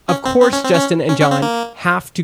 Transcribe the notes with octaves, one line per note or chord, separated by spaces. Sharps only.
C#4
C4
C4
C#4
C4
C#4
C#4
C#4
C4
A#3